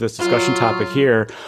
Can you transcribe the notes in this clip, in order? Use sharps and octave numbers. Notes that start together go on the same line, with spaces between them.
F#3 F4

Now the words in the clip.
this discussion topic here.